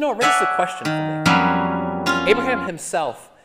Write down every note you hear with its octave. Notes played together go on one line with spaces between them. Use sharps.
C#5 D5 E5 F#5 G#5 A5
D#3
F2 F#3 G3 A#3 B3 C#4
C#4 F4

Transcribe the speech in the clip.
know, it raises a question for me. Abraham himself